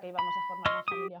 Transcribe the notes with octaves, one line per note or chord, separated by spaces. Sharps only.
B5
D#5 C6 C#6 E6 F6
G4 D#6